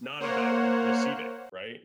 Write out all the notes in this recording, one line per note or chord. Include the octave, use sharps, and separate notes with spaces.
A#3 C5 C#5 F#5